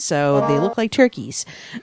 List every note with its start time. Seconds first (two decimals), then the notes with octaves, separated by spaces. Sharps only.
0.33 G#3
0.41 A#3